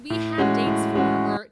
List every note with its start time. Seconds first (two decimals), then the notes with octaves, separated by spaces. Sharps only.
0.10 A2
0.38 G#3 C#4 F#4
0.66 A2
0.95 G#3 C#4 F#4